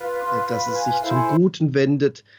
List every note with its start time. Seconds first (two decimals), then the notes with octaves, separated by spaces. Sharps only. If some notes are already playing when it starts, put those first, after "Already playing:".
Already playing: F4 B4
0.18 D6
0.23 C6
0.49 B5
0.75 G#5
1.00 E4 A4 C5 F5
1.13 G#5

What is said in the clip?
äh, dass es sich zum Guten wendet.